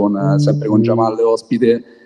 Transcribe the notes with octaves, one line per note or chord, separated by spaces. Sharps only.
D3
A#2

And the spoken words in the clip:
con, sempre con Jamal ospite,